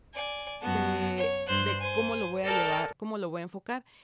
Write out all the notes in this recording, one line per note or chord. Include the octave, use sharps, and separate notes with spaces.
D5 G#5
F#2 B3 F#4 A5
C#5
G2 C5 C6 F#6
C5 G#5
A4 A#4 D5 G5 A5 F6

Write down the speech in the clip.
de, cómo lo voy a llevar, cómo lo voy a enfocar.